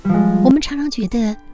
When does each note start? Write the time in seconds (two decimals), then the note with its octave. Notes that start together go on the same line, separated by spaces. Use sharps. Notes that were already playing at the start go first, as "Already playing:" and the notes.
0.05 G3
0.09 F3
0.14 G#3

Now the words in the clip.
我们常常觉得